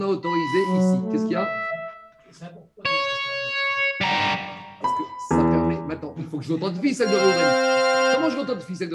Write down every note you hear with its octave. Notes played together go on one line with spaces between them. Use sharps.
B5
F#3
A3
E5
C#5
G3 A#5
B5
E2
C4 C5 F5 F6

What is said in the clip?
a autorisées ici. Qu'est-ce qu'il y a? C'est de, faire Parce que ça permet. Maintenant, il faut que je l'authentifie celle de Réhouven. Comment je l'authentifie celle de